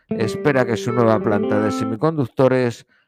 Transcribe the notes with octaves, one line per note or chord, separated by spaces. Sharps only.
A3
G3 G4
A4
G4
F#4
G3 G4
A3
C4
A4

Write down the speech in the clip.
espera que su nueva planta de semiconductores